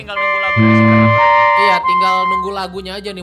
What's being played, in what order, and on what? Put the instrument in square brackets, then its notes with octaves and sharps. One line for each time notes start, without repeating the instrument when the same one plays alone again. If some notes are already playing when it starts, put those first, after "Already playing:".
[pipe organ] D5 C6
[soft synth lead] A2
A#5
C6